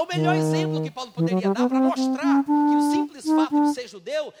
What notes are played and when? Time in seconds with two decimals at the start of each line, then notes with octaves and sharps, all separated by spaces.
0.13 D#3
1.17 E3
1.30 F#3
1.43 G3
1.57 B3
1.70 C4
1.96 C4
2.22 C#4
2.47 D4
3.25 D#4
3.51 D4